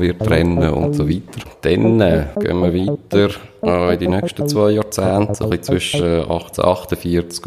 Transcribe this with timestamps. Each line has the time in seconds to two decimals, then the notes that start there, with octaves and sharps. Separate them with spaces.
0.20 A2
0.32 B2
0.57 C#3
0.83 D3
1.84 F#3
2.11 G#3
2.36 G#3
2.62 F3
2.87 D3
3.12 F3
3.63 A3
3.89 G#3
4.06 F#3
4.23 F3
4.41 D3
5.04 A2
5.16 G#2
5.29 G#2
5.43 A2
5.68 C#3
5.94 D3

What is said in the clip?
wird trennen und so weiter. Dann äh, gehen wir weiter äh, in die nächsten zwei Jahrzehnte, so zwischen 1848